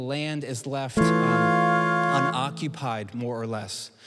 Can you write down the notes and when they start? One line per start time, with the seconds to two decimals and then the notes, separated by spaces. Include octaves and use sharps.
0.97 E3 A3 F4 C#5 F5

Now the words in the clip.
land is left. Um, unoccupied, more or less.